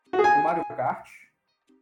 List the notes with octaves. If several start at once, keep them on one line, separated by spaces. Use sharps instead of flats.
F#4
G#4
G#5